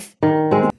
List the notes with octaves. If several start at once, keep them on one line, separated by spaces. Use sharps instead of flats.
D#3
G#3 C4